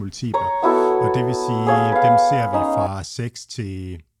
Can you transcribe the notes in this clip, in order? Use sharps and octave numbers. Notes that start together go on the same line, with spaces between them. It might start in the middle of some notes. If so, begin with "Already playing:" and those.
C#5 A#5 C#6
B3 E4 F#4 A4
G#4 C#5 F5
B4 F5
C#4 D#4